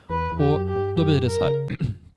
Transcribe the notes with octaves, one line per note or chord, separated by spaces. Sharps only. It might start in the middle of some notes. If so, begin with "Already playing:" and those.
E2 B4
E2
G4
F#2
G4
G2
F#2 G4
A#4
C#3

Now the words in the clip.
Och då blir det så här,